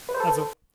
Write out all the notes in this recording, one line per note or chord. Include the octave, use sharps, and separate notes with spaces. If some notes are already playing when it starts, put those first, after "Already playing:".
B4
C5
A4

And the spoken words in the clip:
also